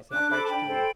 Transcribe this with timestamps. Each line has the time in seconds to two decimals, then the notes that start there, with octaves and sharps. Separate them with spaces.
0.11 D4 D6 F#6
0.29 A4 C5 B5 D6
0.42 A5
0.48 D4 G5 B5
0.67 A4 C5